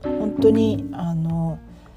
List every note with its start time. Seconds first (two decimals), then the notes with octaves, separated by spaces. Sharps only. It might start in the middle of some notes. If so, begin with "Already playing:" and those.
0.04 C#2 C4 D4 F#4 D5
0.38 B1 G#2 A#3 C#4